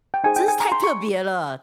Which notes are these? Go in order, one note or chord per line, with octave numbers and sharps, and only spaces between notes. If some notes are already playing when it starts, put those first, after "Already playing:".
G5
D#4 G#4 C5 G#5
G5
G#5
A#5
C6
C#6